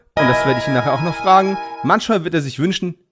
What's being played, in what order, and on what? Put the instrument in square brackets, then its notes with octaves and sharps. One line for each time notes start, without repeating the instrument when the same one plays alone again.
[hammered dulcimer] E4 A#4 [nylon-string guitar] D#5 [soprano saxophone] G#5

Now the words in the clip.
und das werde ich ihn nachher auch noch fragen, manchmal wird er sich wünschen,